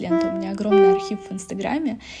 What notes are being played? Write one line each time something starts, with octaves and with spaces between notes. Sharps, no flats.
E4
G4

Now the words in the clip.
лента. У меня огромный архив в Инстаграме.